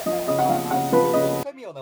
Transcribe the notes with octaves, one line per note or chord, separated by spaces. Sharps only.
F3 D#5
C#3 D#5
F#5
F3 F5
C#3 F#5
F3 B4
C#3 D#5